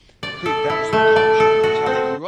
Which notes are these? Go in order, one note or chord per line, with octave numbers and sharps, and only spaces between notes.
D5
A4
E4
A3
D5
A4
F#4
C4